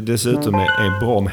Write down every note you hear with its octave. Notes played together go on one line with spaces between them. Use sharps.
D3
C5 A5
F#6